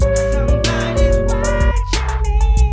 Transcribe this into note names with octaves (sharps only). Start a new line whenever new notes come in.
G3 C#5
A#2
D5
A#2
G3 C#5
A#2
D5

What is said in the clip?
somebody's watching me.